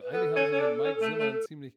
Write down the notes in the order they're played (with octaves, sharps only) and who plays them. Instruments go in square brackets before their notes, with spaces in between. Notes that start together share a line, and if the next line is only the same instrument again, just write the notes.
[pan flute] B4
[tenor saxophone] B3 [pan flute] A4
[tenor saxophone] C#4
C#4
D4
C#4
A3
A3